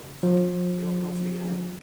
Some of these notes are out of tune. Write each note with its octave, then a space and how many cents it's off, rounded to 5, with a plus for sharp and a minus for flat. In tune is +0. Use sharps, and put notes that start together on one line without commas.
F3 +35